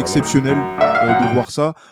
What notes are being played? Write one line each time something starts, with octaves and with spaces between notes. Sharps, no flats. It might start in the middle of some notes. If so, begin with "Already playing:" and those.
Already playing: F#2
D#3
F#2
D3 E5
F5
F#2 F#5
G5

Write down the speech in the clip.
exceptionnel de voir ça.